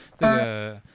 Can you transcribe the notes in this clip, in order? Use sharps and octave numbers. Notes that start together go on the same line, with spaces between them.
A3